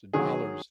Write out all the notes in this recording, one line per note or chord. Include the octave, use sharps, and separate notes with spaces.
D#3 F#3 G#4